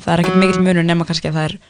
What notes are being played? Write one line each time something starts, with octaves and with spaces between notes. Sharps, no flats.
F#3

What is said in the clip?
Það er ekkert mikill munur nema kannski að það er